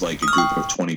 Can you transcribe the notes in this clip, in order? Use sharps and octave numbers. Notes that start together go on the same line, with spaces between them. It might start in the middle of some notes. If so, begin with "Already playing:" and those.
D#6
F6
C#6
G5